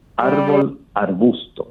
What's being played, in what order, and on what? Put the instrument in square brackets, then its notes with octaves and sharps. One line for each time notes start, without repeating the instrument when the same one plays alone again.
[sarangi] G3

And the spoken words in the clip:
árbol arbusto.